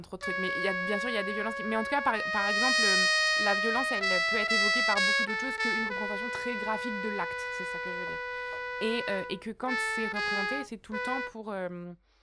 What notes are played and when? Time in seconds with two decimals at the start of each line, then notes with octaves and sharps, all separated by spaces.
0.24 C#5
2.13 D#5
4.01 E5
4.48 E5
4.96 C#5
5.27 A4
5.58 A4
5.90 B4
9.68 A4
10.14 G#4
10.93 B4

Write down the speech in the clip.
trop de trucs. Mais il y a, bien sûr, il y a des violences qui... Mais en tout cas, par, par exemple, euh, la violence, elle peut être évoquée par beaucoup d'autres choses qu'une représentation très graphique de l'acte. C'est ça que je veux dire. Et, euh, et que quand c'est représenté, c'est tout le temps pour